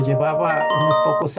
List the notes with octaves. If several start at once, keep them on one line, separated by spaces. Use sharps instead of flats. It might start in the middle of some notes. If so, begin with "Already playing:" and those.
Already playing: A#3 D#4
G3
A#3 D#4
A#3 A#6
A#5
G4 C5 D#5 C6
C6
A#3 D#6